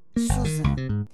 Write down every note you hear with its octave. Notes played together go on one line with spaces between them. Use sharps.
A#3
G1
D#3
C#2
C3
G#2